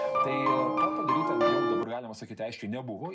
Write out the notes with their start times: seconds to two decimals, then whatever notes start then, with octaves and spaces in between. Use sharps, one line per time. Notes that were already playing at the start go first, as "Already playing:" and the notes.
Already playing: C5 D5 C6
0.15 D6
0.31 D#4
0.46 C6
0.77 A4 D6
1.09 C6
1.25 F4
1.41 D5